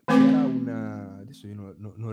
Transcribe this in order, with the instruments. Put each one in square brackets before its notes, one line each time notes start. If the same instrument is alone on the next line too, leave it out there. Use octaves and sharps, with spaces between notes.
[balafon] E3 A3 A#3 C4 B4 D6